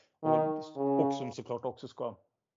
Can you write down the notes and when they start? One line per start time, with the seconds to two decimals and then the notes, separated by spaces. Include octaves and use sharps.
0.23 D#3
0.76 C#3